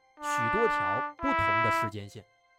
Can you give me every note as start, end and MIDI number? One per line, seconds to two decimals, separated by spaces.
0.20 1.08 62
1.22 1.85 64